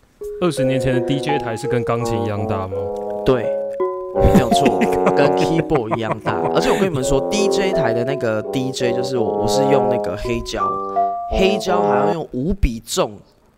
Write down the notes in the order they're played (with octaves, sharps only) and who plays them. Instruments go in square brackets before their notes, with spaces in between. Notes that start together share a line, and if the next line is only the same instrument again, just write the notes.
[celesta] G#4
[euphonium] B2 [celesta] C5
[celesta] F4
G#5
A#4
[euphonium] A#2 [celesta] C#6
[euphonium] A2 [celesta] F5
[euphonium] G#2 [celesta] B4
[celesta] D#5
C#5
F#4
[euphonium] G2 [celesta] C#5
[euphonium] F#2 [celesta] F5
[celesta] A4
D5
D#4
F#4
[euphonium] E2 [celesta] F4
[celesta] G#4
[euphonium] F2 [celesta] C#5
[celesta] G4
E5
F#4
[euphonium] G2 [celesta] G#4
[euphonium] G2 [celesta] C#5
[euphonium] G#2 [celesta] A4
[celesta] C5
D#5
F#4
[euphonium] G2 [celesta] D6
[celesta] F5
[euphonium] A2 [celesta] E5
[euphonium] G#2 [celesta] G4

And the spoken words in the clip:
二十年前的 DJ 台是跟钢琴一样大吗？对，没有错，跟 keyboard 一样大。而且我跟你们说，DJ 台的那个 DJ 就是我，我是用那个黑胶，黑胶还要用无比重，